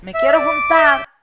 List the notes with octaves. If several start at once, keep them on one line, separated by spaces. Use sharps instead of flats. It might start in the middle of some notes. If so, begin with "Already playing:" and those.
E5
D5
D6
E5
G6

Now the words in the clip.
Me quiero juntar